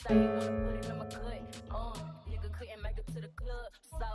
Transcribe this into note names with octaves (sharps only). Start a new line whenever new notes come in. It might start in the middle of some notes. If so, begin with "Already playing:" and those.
G#2 A3 G#4 C#5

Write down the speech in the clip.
Say he wanna put it in my cut. uh. Nigga couldn't make it to the club, so